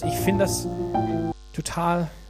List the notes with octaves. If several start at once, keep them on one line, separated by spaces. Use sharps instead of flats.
A#1 F5
A#1
A5
A#1
A#1
F3
F3
A2 G5
E3